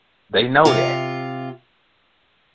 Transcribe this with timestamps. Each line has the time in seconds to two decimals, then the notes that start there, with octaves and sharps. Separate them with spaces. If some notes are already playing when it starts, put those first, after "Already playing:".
0.65 C3 F4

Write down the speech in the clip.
They know that.